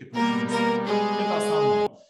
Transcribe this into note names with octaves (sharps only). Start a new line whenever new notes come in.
B2 G3 A#3 B3 A#4
A#3 A#4
G#3 G#4